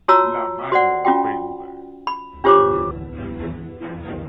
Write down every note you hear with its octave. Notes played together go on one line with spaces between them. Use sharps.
F4 F#4 C#5 A5 A#5 E6
F#4 C5 D5 F#5
C#4 F4 F#4 G5
B5
D4 F4 G4 C5 C#5 D6